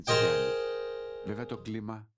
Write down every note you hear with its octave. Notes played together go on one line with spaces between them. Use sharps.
G#4 A#4 C5 D#5 G5